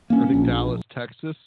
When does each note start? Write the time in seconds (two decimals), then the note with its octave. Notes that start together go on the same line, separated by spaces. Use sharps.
0.10 A#3 C#4
0.34 A#1